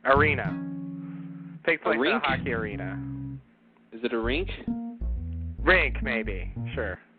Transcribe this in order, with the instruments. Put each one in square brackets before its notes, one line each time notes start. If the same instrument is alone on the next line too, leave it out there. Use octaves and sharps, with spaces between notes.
[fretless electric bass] C2 G2 F3 G3
D#3 F3 B3 C#4
E1 F#2 B2 E3
C2 C#3
[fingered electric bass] F#1
A#3
A#1
E2
A1
A3
F#1
A#2
D#2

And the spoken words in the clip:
Arena. Takes A place in a hockey arena. Is it a rink? Rink maybe. Sure.